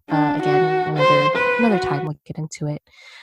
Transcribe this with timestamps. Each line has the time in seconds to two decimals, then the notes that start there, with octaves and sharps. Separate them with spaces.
0.10 D4
0.42 F#4
0.97 C5
1.37 B4
1.72 F#4